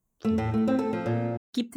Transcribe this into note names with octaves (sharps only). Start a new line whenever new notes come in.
A3
A2
A3
C4
A4
F3
A#2